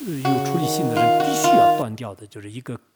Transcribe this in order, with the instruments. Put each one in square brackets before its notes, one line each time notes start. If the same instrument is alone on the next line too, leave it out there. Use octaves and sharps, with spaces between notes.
[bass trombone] C#3 [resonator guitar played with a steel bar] F#4
[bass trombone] D#3
[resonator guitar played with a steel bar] F4
F#4
F4